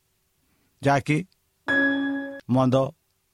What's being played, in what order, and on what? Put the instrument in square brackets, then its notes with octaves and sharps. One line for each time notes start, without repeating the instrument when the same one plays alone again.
[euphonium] C#4 [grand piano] G#6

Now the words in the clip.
ଯାହାକି ମଦ